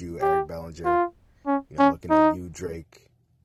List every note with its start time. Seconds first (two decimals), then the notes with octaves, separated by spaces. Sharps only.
0.21 G4
0.85 F4
1.47 C#4
1.79 C#4
2.10 D#4